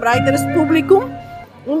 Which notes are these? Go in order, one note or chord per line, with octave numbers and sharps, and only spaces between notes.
G#2 C#3 A3 C#4 F5